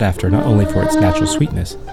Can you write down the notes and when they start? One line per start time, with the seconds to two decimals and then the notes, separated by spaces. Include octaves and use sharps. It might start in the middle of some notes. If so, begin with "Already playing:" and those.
0.24 D4
0.53 D#4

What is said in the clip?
after not only for its natural sweetness,